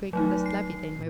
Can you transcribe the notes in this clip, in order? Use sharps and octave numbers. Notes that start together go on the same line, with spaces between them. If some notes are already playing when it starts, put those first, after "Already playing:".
F#3 A3 D#4
C7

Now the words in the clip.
kõik need asjad läbi teinud, ma